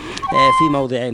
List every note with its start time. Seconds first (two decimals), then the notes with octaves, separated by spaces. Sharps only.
0.22 C#6
0.28 G5
0.34 C6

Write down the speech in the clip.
في موضعين.